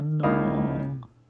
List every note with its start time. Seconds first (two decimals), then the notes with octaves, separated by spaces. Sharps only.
0.23 C#2 A#3 D#4 E4 F5 D#6